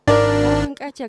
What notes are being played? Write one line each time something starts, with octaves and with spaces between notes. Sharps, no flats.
G#1 D4 A#4 D5